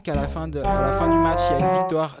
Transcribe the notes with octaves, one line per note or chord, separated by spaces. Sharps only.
C#2
F#1 G3
E4
F3
F3 F#3